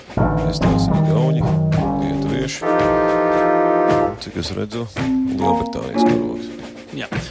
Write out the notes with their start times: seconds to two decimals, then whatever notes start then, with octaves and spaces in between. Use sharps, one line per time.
0.17 A1 D3 D#3
0.61 G#1 F3 G#3 C4
0.88 D#3 G3
1.40 F#2 D#3
1.76 G1 G3 C#4
2.61 E3 F3 D#4 F4 G4 A4
4.98 C4
5.41 A#3 A#4 F5 G#5 A#5
5.94 A#3 D4 F4 F#4 C#5 G#5